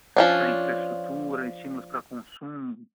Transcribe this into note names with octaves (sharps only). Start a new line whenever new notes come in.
F3 C#4 D4